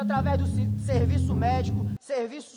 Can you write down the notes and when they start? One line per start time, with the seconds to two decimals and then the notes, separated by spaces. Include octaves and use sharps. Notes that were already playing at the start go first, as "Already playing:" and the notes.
Already playing: G#3
0.16 F2 C#3
0.53 G#2
0.92 F2 C3
1.30 F2 C#3 G3
1.67 G#2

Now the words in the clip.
através do serviço médico, serviço